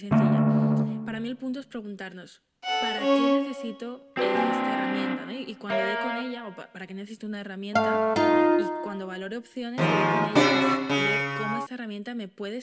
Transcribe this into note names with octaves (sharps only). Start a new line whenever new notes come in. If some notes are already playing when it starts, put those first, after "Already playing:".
D3 A3 A#3
A4 F#5
C#4 C#5
C4 D4 F#4 B4 D5
A#3 G5 G#5
A#3 C#5 E5
A3 F5
D#4 F4
D#2 G#2 F3
C3 D4 F#4
C#3